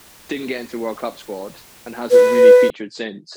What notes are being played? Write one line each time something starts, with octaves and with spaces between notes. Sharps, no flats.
B4